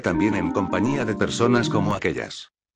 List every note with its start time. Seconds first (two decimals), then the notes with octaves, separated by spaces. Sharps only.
0.09 F4
0.14 D#4 G4
0.28 D4
0.35 A3
0.43 C4
0.57 A3 C4
0.70 D#4
0.78 D4
0.85 F4
0.99 G3
1.20 C3
1.40 A#3 G4
1.51 F4
1.62 D#3 D#4
1.73 D4